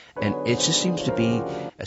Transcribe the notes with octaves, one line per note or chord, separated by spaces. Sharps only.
D3 F#3 B3 D#4 G#4 B4 C#5
C5 D5
D2 C#3 F3 B4 C#5
A#4 C5
F4 G4
F#4 G#4
D4